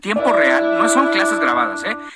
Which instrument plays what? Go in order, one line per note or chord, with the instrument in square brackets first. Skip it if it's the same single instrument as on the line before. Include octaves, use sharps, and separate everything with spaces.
[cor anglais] D4 [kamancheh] E4 [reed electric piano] D5